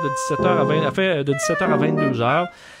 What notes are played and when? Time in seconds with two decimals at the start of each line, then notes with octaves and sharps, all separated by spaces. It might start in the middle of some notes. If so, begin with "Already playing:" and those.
Already playing: C5
0.38 C3 F3 G#3
1.32 E5
1.42 D#5
1.54 D5
1.65 G3 A#3 D4 F#4 C#5
1.97 D#5
2.28 F#5
2.37 F5